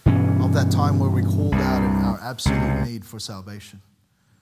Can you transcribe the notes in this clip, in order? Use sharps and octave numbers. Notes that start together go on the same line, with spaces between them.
G2 B2 E3 C#4
C2 G2
C#2 C3